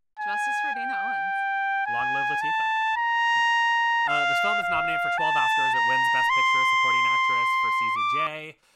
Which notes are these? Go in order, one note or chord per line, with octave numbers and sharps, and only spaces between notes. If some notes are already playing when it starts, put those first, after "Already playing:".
G#5
G5
G#5
A5
A#5
F5
F5
A5
A#5
C6
D6